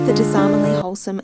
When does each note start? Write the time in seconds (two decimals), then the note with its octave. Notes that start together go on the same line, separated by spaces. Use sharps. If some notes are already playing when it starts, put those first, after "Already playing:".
Already playing: D3 D4 F4
0.09 G#3
0.37 D4
0.64 D3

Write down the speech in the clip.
the disarmingly wholesome